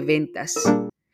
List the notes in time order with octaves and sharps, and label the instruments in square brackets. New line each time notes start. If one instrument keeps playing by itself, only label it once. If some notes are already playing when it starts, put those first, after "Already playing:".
Already playing: [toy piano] F4
A#4
[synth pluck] A#2 G3 A#3 D4 [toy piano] G#4